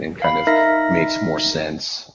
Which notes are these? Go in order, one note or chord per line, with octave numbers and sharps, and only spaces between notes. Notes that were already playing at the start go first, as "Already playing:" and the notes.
F5 B5
D#4 A#4 E5 A#6